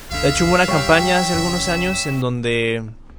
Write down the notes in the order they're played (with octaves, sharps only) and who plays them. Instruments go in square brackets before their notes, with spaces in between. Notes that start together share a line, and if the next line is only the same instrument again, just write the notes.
[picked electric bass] E1 B1 D3 [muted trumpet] E5 [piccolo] F5
[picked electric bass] D#1 G3 [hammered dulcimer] C#5 G5
[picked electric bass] F#1 F#2
[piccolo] E7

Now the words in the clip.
De hecho, hubo una campaña hace algunos años en donde,